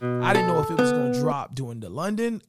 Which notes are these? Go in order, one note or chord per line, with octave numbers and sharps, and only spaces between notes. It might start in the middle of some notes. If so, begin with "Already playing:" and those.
Already playing: B2
A4
B3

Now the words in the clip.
I didn't know if it was going to drop during the London.